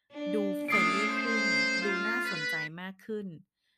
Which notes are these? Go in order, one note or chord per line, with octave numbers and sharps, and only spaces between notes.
D4
A3 C#4 D4 E4 F4 D#6 C7 D7
C5
F4
B4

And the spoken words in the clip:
ดู friendly ขึ้น ดูน่าสนใจมากขึ้น